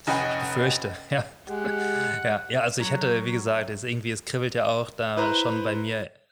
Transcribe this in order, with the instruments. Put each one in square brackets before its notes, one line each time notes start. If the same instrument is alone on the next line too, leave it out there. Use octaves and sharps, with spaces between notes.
[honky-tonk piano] F1 C#4 D#5 F#5 G5 B5
[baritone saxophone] G#3 [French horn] G4 [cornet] F#5
[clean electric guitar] F#3
[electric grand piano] E4 B4 C5 A#5